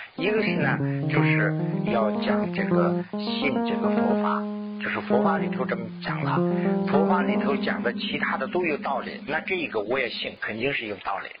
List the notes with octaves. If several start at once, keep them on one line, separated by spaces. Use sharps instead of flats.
C4
A#3
G#3
F3
C#3
D#3
C#3
D#3
D#3
F3
G3
G#3
G#3
A#3
G#3
F3
G3
F3
G#3
A#3
C4
A#3
G#3
G#3
A#3
G#3
G#3
G3
F3
D#3
C#3
F3
G3
G3
G3
G#3
C4
G#3
A#3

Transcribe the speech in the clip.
一个是呢，就是要讲这个信这个佛法。就是佛法里头这么讲了，佛法里头讲的其他的都有道理，那这一个我也信，肯定是有道理。